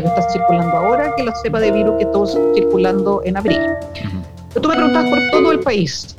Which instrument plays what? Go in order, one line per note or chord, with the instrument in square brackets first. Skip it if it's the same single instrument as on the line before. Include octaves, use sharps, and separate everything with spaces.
[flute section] A#4 F5 D6
[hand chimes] E4 A#4 C5 E5
D4 F4 A#4
D4 E4 D5 E5 A#6
[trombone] B3 [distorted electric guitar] F#5
[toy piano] F#4 A4